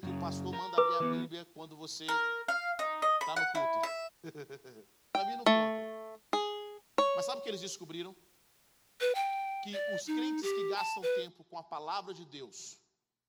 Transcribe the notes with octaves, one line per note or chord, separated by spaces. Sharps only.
F#2 C#3
A#4
B4 D6
E3 B3
A#4
F5
D#4
D#5
B5
F#5
E4
E5
G5
A3
G#4
C#5
B4
G5
D5
D#4
G4
A5
B4